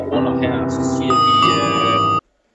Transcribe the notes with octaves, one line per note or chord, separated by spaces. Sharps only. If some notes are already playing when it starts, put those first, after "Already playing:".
Already playing: F#1
E2 C3
F#1
E2 C3
G#1 D#6
F#2 C#3 E3 G3 D6
G#1